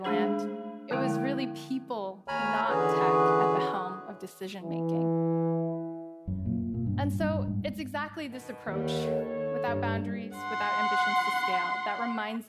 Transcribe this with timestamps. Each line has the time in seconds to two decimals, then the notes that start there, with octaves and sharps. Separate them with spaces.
0.04 G#3 A3 D4 D#4 G#4 C5
0.91 D3 F3 G#3 B3 E4
2.28 D#2 C#5 G#5 A#5 B5 F6
2.69 D3 E3 C#4 F#4 G#4 B4
4.63 E3
6.27 F#2
6.45 A#2
6.74 A#2
6.86 G2
7.20 G2
7.48 G#2
8.28 B2 D#3
8.67 D#2 G3 A3 B3
9.00 A4 C#5
9.67 G2
10.37 F#5 C6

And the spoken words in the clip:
land, it was really people, not tech, at the helm of decision making. And so it's exactly this approach, without boundaries, without ambitions to scale, that reminds